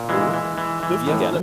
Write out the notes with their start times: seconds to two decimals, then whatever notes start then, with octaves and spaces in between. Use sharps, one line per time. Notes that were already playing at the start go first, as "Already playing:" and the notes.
Already playing: A#2
0.09 E3 G#3
0.34 E3
0.58 E3
0.83 E3
1.07 A2